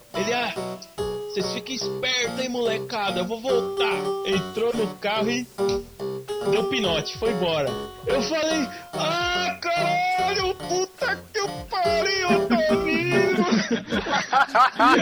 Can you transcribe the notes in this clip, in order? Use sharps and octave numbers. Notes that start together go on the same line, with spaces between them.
B1 E4
B2 F#3
B1 G#4
B2 F#3
C2
A#2 F3
C2
A#2 F3
F#2 G4
G4
D3 F#3
G4
F#2 F#4
D3 F#3
C2
A#2 G3
C2
G#4
A#2 G3
G4
C#2 F#4
C#3 F#3
C#2 F#4
C#3 F#3
F#2 F4
D#3 F#3
F#2
D#3 F#3
F2 F#4
D3 F3
F2
D3 F3
F#2 G#4
C#3 E3 G3
F#2 G4
C#3 E3 G3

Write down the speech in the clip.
Ele, ah, vocês fiquem espertos, hein, molecada, eu vou voltar. Entrou no carro e deu pinote, foi embora. Eu falei, ah, caralho, puta que pariu, eu tô vivo.